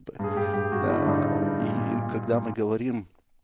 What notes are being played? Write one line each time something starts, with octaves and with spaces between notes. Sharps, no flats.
G2 G#4
G2 G4
G2 G4
G2 F#4
D3 E4
D4
G2
D#4
G2
D#4
G2
A#2
A#2
A#2
A#2
A#2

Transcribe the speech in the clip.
бы. И когда мы говорим